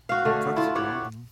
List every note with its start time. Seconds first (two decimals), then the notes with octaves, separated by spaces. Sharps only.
0.09 F#4 F5
0.25 D3 A3
0.56 E4 F4
0.75 G4 C#5 F#5